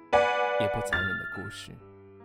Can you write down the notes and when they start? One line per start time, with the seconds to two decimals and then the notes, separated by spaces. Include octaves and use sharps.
0.13 B4 D5 F#5 G#5
0.93 F6 A6